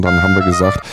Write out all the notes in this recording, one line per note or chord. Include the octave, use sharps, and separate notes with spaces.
F5
E5
D#5
D5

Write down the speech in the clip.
dann haben wir gesagt,